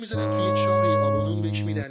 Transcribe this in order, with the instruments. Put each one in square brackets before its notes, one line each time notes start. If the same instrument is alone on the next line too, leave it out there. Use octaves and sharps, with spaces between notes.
[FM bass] G#2 [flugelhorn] C#5